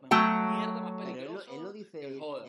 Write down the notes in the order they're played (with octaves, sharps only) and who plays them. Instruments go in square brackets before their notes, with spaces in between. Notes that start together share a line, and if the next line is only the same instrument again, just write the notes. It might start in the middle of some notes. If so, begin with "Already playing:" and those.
[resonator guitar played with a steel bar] F#3 A3 F#4 G5